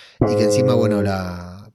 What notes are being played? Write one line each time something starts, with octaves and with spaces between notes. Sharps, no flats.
G#2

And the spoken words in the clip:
y que encima, bueno, la...